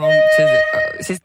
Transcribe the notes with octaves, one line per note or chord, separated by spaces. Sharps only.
D#5